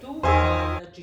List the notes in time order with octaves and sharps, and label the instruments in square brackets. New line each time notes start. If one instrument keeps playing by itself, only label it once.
[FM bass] E2 [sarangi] D#3 [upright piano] C5 G#5 E6